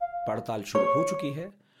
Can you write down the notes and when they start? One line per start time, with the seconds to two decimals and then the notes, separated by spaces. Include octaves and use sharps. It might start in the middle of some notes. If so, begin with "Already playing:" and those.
Already playing: F5
0.75 C#5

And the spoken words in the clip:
पड़ताल शुरू हो चुकी है।